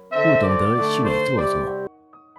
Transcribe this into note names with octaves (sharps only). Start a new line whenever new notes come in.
D3 C4 E5
D5
D3 A3 D4
C5
C3 G3 C4 D5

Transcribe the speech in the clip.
不懂得虚伪做作，